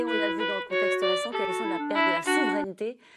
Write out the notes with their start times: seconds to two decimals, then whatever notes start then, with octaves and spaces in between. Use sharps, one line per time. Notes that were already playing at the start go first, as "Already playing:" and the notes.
Already playing: E4
0.09 B4
0.39 B4
0.71 F#4 C#5
1.02 D5
1.32 G4 A4
1.49 F#4
1.64 E4
1.79 D4
1.95 E4
2.26 D4 F#4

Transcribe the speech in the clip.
Et on a vu dans le contexte récent que la question de la perte de la souveraineté,